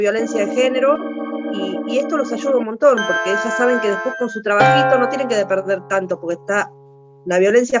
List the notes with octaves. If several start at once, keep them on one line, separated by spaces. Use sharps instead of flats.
A#3 D4 D#4 C#5 G5
F4 A4 E5 G6
C#3 C5 G5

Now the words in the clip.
violencia de género y, y, esto los ayuda un montón porque ellas saben que después con su trabajito no tienen que perder tanto porque está la violencia